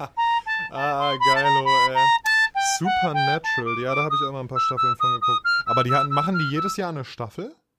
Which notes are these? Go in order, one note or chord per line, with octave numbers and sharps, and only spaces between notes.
A#5
A5
A5
C6
B5
A5
A#5
B5
A#5
A5
G5
F#5
G5
A5
D6
D6
D#6
E6
E6
D#6
D#6
F6
E6
E6
E6
F6
E6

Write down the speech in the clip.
ah, geilo, ey. Supernatural, ja, da habe ich auch mal ein paar Staffeln von geguckt. Aber die hatten, machen die jedes Jahr eine Staffel?